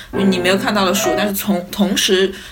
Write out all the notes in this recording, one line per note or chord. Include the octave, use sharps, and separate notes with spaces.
B2 F#3 A3 C4
E5
C3 D#3 G3 D#5 F#5